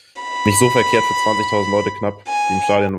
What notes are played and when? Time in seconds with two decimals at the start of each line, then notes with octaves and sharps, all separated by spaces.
0.22 B5
2.28 G#5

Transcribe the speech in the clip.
nicht so verkehrt für 20.000 Leute knapp, die im Stadion